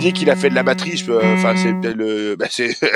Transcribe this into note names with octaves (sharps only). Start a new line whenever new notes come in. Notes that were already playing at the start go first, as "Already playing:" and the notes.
Already playing: F#3
F#3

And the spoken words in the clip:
dit qu'il a fait de la batterie. Je peux, enfin, c'est le, bah, c'est